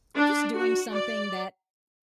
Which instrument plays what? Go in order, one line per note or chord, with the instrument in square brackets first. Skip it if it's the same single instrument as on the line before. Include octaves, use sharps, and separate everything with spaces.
[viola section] D4
F#4
D5